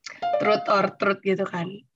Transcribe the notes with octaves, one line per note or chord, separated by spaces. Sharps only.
F5
D5
F5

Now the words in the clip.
truth or truth gitu kan.